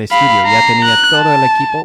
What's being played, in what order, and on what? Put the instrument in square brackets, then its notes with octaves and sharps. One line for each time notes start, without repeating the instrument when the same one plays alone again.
[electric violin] F5 B5
A#5 C7
F#6
A5